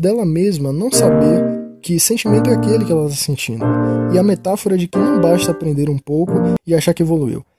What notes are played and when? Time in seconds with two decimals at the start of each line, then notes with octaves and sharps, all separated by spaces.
0.92 C3 G3 A#3 D#4
2.25 A#2 A3 D4 A4
3.60 A#2 G3 D4 A4 C5
4.93 G3 D4 G4 C5
6.27 G2 F3 A#3 D4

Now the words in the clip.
dela mesma não saber que sentimento é aquele que ela está sentindo e a metáfora de que não basta aprender um pouco e achar que evoluiu.